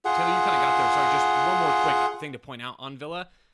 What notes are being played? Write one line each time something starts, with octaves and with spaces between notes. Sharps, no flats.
F4 G#4 F#5